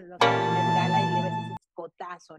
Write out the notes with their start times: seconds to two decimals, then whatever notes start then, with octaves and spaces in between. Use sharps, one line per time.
0.21 A#2 E3 G3 A3 A#3 C#4 A5